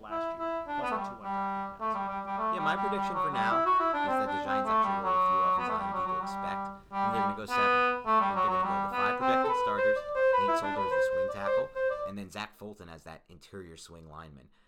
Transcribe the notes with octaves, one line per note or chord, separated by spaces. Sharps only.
E4
E4
D4
B3
A3
G3
G3
A3
G3
G3
G3
A3
G3
G3
G3
F#3
G3
E4
F#4
E4
D4
C4
D4
C4
A3
G3
F#3
B3
A3
G3
F#3
F#3
G3
G3
G3
B3
A3
G3
F#3
F#3
G3
B3
C4
A4
B4
C5
D5
C5
B4
E4
D4
B4
C5
C5
D5
C5
C5
D5